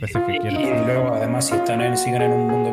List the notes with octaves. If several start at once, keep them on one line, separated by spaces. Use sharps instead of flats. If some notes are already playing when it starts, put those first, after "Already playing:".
F4
D#4
C#4
D#4
C#4
C#4
F4
F#4
G#4
G#4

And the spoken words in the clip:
veces que quieran. Y, luego, además, si están en, siguen en un mundo